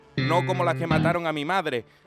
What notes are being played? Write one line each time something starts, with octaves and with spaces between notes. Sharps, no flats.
C3
D#1 G#2 D#3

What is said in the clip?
No como las que mataron a mi madre.